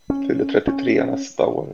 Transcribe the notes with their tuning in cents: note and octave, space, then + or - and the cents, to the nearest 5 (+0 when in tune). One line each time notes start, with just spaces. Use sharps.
C#4 -5
C#4 -15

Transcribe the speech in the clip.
fyller 33 nästa år.